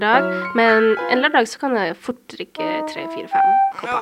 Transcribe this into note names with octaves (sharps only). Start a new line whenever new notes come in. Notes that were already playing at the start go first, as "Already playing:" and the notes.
F#3 E4 C#5 E5 F6
C6 C#7
E6 F6 G6 G#6 B6
F4 B4 G#5
D4
D#4
E4
G5